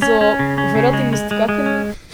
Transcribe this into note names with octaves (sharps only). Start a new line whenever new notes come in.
C#4
C#4
C#3
C#4
C#3
G#3
G#3
G#3
G#3
C#4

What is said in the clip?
zo, voordat hij moest kakken,